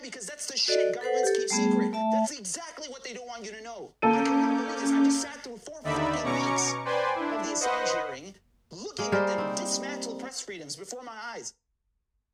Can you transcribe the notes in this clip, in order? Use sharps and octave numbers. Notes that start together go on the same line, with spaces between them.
F#4 A4 D5 D#5
A4 B4 C5 F#5
G4 A4
G3 A3 B3 G#4
A3 E5 A5
A#3 C#4 A4 D6 G6 D#7
D#2 D3 D#4 D5 E5 B5
B2 C#4 A#5 C#6 D6 C#7
B4 C5 D5 G5 G#5 C6
D4 E4
B4 C5 D#5 F#5
G#3 A#3
G3 G#4 A#4 C5
C4 D#4